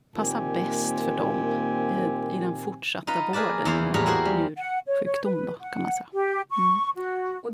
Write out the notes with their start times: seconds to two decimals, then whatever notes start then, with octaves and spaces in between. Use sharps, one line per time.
0.15 A#2 D#3 A#3 C4 G4 G#5
3.07 D#4 F4 B4 A#5
3.33 G#4 A#4 B4 D5 A5
3.65 E2 E3 E4 C5 F5 A#5
3.94 A2 G3 G#4 A#4 C#5 A#5
4.06 A#3 E4 F#4 G#4 C5
4.25 G3
4.57 F#5
4.86 C#5
5.04 C#5
5.24 B4
5.60 F#5
6.12 G4
6.50 C#6
6.95 F#4